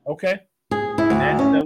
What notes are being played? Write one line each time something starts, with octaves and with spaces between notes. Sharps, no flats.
G#4
E4
D2
C#4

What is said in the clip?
Okay. That's the